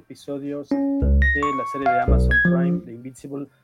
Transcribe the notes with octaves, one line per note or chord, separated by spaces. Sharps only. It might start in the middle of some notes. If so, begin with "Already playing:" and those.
C#4
C#2
A#6
C#6
F5
B1
G#6
F3